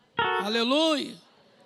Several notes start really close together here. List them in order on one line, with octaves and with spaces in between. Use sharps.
A#4 A4 F#4